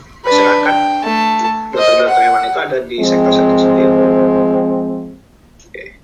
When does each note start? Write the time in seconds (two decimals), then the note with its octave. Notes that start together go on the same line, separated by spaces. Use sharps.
0.25 D4 B4
0.67 G5
1.04 A3 A5
1.74 C5 D#5
2.08 F#5
2.99 F3 G#3 C4